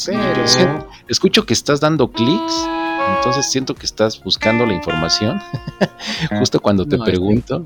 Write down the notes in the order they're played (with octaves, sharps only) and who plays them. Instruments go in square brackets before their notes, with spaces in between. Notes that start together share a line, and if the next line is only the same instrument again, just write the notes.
[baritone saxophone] G#3 [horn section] D#4 G4
[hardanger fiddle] E4
[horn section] G#5
[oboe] C#5
[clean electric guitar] D4
F4
G#2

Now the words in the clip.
Pero siento- escucho que estás dando clics, entonces siento que estás buscando la información. Justo cuando te No, estoy pregunto.